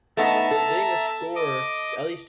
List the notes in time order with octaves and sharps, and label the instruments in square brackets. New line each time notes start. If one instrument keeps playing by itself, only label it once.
[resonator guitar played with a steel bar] A3 B3 D#4 [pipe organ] E5 A5 A#5
[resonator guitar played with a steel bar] A4
[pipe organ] D#5 D6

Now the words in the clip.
being a scorer, at least